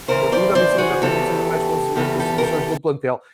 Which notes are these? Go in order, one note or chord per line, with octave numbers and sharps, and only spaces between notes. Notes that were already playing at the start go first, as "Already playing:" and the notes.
E2 C#3 E3 A#4 C5
C5 D5
C5 D5
F#4 G#4
E2 C#3 E3 G4 A4
E2 C#3 E3 G4 A4
G4 A4
A#4
G4 A4